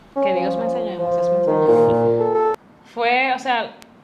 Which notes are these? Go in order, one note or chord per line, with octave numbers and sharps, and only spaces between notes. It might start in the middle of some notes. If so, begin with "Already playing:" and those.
C#4
F3
F3
D#3
A#2
A4
A4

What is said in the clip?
que Dios me enseñó y Moisés me enseñó, fue, o sea,